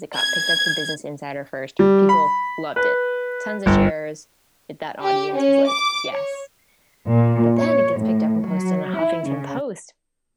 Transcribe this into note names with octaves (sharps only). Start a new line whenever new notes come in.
G#6
G3
B5
B4
G1
G4
C#4
D6
C#5
A#2
C#5
A2
F#3
E4
C#3